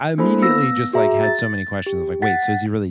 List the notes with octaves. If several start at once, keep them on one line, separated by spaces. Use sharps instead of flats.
A#3 D4 E4 A4 C5 B5
B3 E6 A#6
F#4 G#4 E5 A#5
A6
G4
F#5 A6 B6